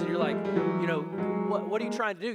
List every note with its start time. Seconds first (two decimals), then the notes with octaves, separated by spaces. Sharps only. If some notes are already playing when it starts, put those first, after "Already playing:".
Already playing: F3 G3
0.21 A3
0.32 G#3
0.45 G3
0.56 E3 F#3
1.12 G3
1.18 F#3 G#3
1.80 G#3 A#3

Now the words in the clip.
And you're like, you know, what, what are you trying to do?